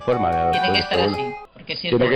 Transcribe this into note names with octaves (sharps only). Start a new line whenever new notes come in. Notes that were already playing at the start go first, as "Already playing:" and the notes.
Already playing: D5 G#5
F#4
F#4
B4 G5
D5
G#4
G#4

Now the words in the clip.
forma. de- Tiene que estar así. Porque si que-